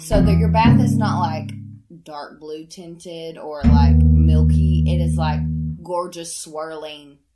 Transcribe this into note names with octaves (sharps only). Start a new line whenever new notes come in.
F1 F2
E2
G#2 C#3 A#3
D#2 B3